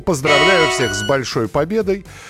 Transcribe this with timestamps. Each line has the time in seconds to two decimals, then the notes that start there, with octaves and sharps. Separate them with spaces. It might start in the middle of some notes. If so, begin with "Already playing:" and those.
0.25 F#4 D#5 E5 B5 C#6 F6
0.77 F#6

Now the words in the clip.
Поздравляю всех с большой победой.